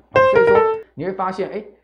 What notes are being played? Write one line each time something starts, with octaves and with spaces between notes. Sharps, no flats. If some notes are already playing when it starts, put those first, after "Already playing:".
C5
A#4
A#4
A4